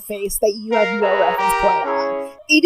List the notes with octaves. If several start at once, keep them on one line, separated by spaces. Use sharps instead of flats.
A#4 F5
G#4 A#4 B4 C#5 E5 A#5
G4 A#4 G5 A#5
C#4 E4 G#4 C#5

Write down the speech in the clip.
face that you have no reference point on. It